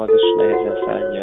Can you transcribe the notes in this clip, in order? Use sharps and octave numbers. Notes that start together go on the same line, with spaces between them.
A4 C5
F4
A4 C5
F#4 F#5
A#4 C#5
F#4
A#4 C#5